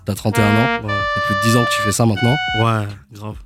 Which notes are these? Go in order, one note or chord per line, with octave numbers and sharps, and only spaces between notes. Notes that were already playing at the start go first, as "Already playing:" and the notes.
A#3
D5
F#5